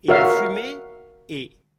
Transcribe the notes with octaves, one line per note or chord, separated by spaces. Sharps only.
F#4 A#4 C#5 E5 F5